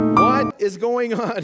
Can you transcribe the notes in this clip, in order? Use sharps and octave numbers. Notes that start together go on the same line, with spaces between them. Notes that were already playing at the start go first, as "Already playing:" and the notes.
Already playing: A#2 A3 D#4
D6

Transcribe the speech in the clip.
What is going on?